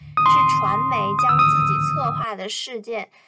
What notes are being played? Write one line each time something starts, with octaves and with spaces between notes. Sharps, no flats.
D#6
C6
D#6
E6
D#6